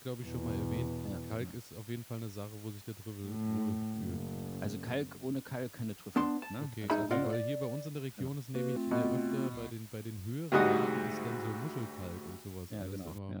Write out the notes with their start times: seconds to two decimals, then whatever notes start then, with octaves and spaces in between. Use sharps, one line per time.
0.24 E2 B2
3.25 A2
3.95 F#1
6.16 B3 D4 A5 C6
6.42 A5
6.90 D#4 G#4 E5 B5
7.11 F4 D5 D#5 F#5
7.33 D5
8.55 A#3 F#4 B4
8.76 A3 C4 F4
8.91 B2
9.51 C2 A#2
10.52 D2 G#2 G3 F#4 D#5 F#5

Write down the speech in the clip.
glaube ich, schon mal erwähnt, ja, Kalk ja. ist auf jeden Fall eine Sache, wo sich der Trüffel wohlfühlt. Also Kalk, ohne Kalk keine Trüffel. Ne? Okay, also, also weil hier bei uns in der Region ja. ist nämlich äh, öfter bei den, bei den höheren Lagen ist dann so Muschelkalk und sowas ja, alles genau, immer ja.